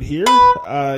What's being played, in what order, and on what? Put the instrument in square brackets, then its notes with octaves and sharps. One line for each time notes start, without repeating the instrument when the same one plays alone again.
[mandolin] B4